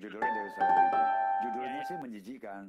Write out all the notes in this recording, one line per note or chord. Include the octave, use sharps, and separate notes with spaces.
A5
G5
A5
G5
E5